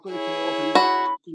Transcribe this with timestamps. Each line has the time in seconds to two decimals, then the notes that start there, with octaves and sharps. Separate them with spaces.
0.10 E4 G#4 C#5
0.75 F#4 B5